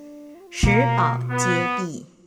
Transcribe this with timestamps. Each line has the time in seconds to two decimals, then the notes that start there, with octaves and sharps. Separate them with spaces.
0.63 B2 A#3
1.31 B3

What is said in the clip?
十宝皆毕，